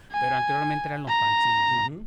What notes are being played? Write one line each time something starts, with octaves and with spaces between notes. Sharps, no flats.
G#5
A#5